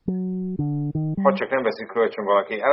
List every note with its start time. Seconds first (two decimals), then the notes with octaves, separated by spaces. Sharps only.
0.08 F#3
0.59 D3
0.95 D#3
1.17 G3